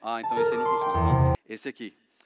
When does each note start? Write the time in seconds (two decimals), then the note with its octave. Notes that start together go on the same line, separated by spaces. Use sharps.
0.23 A5
0.37 A#4
0.52 D6
0.65 C6
0.81 G5
0.94 E2
1.09 C3